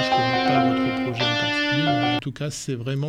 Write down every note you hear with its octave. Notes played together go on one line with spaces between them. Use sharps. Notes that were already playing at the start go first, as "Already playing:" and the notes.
Already playing: C4 D#5
G5
F#5
F#5
F5
D4
F5
F#5